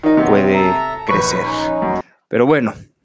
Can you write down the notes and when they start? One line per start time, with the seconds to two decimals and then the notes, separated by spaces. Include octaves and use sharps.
0.03 D#3 D#4
0.17 C3 F#3 B3
0.54 A4 E5 A#5
1.09 A#1 D#2 B4 C#6
1.40 C#4 D#4
1.82 F#2